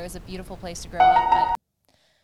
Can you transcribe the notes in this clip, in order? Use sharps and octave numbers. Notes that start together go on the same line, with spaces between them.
F#5
A#5
A#5